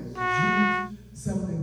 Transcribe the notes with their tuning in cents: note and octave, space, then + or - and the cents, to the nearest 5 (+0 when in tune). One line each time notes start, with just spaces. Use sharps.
F#4 -25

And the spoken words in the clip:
it's juice, something,